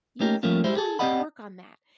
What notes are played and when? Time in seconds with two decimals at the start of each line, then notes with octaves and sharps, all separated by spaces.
0.20 A3 A#3 C#4 D#4 G4 A#4
0.43 F3 G3 A3 A#3 C#4 F4
0.64 G3 G#3 E4 C5
0.77 G#4 A4
0.99 C4 G4 D5 D#5 F#5 B5